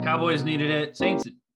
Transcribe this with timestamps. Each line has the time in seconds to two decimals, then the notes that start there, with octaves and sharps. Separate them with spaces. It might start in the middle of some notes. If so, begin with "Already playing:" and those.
Already playing: B2 F#3 B3 D#4
1.00 A#3 C#4 E4 G4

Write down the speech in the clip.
Cowboys needed it. Saints